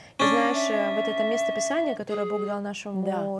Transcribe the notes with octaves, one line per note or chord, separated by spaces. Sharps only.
C#4 D4
E5
G#4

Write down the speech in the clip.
И знаешь, э, вот это место Писания, которое Бог дал нашему да.